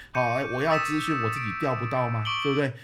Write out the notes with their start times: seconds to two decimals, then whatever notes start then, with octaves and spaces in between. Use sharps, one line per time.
0.14 C#6 D6 G6 C#7 D#7
0.70 D#6 E6 A6 B6 E7
1.36 D7
2.25 C#6 D6 D7 F#7 G7